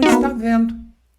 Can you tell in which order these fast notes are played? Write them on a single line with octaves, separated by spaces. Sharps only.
D#4 F#4 A#3 B3